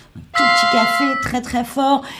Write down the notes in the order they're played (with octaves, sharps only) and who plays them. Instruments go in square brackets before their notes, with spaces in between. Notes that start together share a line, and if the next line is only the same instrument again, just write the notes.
[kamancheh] F5 C6 [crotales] E6 B6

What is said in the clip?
un tout petit café très très fort.